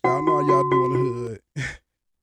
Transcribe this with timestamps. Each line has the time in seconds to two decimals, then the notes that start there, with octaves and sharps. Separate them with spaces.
0.04 F#4 F#5
0.27 F#4
0.49 F#4
0.72 F#4
0.95 F#4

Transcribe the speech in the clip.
Y'all know how y'all do in the hood.